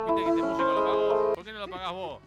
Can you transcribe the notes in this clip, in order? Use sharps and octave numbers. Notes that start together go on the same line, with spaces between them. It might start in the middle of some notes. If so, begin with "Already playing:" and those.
Already playing: A3 A5
E4
E4
C#4
C#4 C5
G#3
G#3
A3